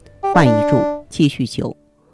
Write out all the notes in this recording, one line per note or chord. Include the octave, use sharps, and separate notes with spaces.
G4
D4
D4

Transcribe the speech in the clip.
换一柱继续灸，